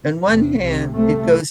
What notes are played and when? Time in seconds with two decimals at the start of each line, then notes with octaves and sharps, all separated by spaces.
0.24 E2 C3
0.59 C2 C3
0.94 C2 C3 A3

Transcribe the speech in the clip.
on one hand, it goes